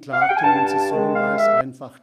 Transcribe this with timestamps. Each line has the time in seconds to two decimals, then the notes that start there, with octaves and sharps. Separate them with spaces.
0.13 F5
0.21 F#5
0.29 G5
0.37 G#5
0.43 G2 A5
0.67 A5
0.91 D#3 G#3
1.15 F5
1.38 E5